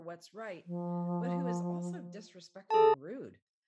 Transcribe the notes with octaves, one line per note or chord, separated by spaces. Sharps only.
F3
G#4 A4 A5